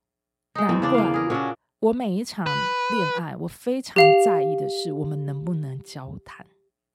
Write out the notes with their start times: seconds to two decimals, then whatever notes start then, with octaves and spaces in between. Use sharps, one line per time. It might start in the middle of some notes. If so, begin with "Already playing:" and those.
0.55 G#3 D#4
0.69 E2 C4
0.82 C#3 D4 D5
0.94 A#3 F5
1.14 G#4 A#4
1.30 A#2 C#4 D4 F#4
2.46 B4
3.96 G4 F5 F7